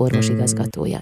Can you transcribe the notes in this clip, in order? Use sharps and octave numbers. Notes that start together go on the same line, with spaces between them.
A2